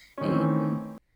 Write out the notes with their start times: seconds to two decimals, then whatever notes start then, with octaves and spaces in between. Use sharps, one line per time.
0.18 C#4
0.21 D#3
0.25 C4
0.29 E3
0.32 A3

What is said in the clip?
eh,